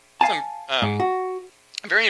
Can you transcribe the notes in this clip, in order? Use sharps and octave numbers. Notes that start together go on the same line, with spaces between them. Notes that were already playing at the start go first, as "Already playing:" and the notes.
F5 G#5 A5
G#2
F#4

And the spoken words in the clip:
some um, very